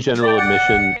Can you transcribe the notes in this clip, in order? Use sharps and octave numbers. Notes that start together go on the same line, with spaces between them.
D5
G5
D5
F#5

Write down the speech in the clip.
general admission